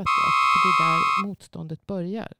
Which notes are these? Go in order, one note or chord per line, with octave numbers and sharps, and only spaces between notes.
C6 C#6 D#6 E6